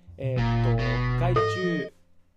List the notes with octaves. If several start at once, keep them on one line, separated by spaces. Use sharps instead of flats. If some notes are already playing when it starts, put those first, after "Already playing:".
B2
F#1 A#2
B2
G#2 A4 D#5
F3